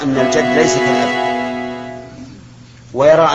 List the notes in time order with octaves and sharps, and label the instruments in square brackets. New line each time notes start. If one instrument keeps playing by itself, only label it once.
[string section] B3 F#4 G#4 E5 F5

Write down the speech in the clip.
أن الجد ليس كالأب ويرى